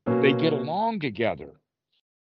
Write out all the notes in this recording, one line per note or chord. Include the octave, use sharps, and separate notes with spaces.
B2 F#3 A#3 C#4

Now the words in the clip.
they get along together.